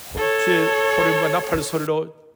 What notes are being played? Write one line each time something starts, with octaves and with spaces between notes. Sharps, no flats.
A4 C#5